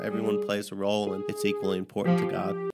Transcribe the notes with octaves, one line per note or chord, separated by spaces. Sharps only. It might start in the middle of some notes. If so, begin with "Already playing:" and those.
Already playing: G#4
G3
G#4
F3 G4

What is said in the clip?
Everyone plays a role, and it's equally important to God.